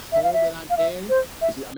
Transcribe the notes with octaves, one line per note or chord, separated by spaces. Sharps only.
E5
F5
E5
F5
E5
C5
E5